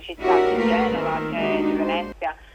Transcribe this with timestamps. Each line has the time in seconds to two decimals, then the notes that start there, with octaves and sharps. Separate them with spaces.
0.19 D4 E4 F#4 G4 A#4 C#5
0.55 A3 A#3 F4 A#4 B4
0.91 D#3 C4 A#4
1.36 G#3 A#3 D4 D#4 F#4 G4
1.79 C5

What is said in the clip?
città, c'è Genova, c'è, c'è Venezia,